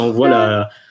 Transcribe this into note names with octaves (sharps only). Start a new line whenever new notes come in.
F4